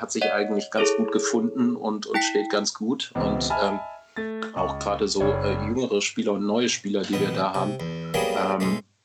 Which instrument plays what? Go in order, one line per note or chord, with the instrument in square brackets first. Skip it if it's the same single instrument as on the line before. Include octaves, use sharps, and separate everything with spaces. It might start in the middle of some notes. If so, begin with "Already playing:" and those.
[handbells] C#5 D#5 F#5
E4 G#4 A4 C#5
E4 G5 B6
[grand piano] C#2 B2 E3 C4
D#5 E5 G#5 A5 B5 F6
A3 A6
C#2 C#6
F#1 C#5 D5
[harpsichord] A1 B2 B3
C3
E2
F#3 G3 A#3 B3 C#4 G#4
B1 G#3 A3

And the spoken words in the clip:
hat sich eigentlich ganz gut gefunden und, und steht ganz gut. Und ähm, auch gerade so äh, jüngere Spieler und neue Spieler, die wir da haben, ähm,